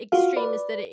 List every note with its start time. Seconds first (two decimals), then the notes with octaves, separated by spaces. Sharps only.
0.12 F4 F#4 F5
0.36 B4 D5